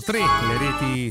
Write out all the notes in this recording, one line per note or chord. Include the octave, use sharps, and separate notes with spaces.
G1 E4 G#4 C#6 F#6
D4 E6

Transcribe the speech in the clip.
tre le reti